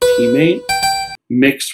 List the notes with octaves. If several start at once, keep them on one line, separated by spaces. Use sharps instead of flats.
B4
G5
G5